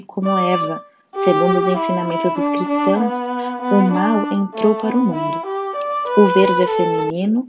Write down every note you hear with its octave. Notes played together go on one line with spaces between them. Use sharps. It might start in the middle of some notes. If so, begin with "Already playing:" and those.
D5
G4
E4
E4
D4
D4
B3
B3
D4
A3
B3
E4
G4
D5
B4
A4